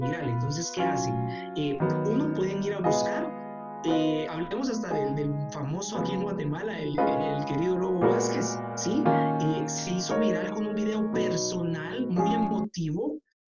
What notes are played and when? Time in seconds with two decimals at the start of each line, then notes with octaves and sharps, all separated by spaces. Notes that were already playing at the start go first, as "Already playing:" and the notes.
Already playing: B3 F4 B4
0.77 F#3 C#4 F4
1.80 D#3 F#3 B3
2.84 G#3 B3 F4 G#4 D#5
3.87 B3 F4 B4 D#5
4.91 G#3 D#4 G#4 D#5
5.95 C#3 F3 B3
6.98 G#3 C#4 F4 B4 D#5
8.01 A#2 G#3 B3 F#4 A#4
9.05 D#3 A#3 C#4 F4
10.09 G#3 D#4 A#4 C#5
11.13 B2 F#3 B3 D#4
12.16 F3 G#3 C#4 G#4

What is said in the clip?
viral. Entonces, ¿qué hacen? Eh, uno pueden ir a buscar eh, hablemos hasta del, famoso aquí en Guatemala, el, querido Lobo Vázquez, ¿sí? Eh, se hizo viral con un video personal muy emotivo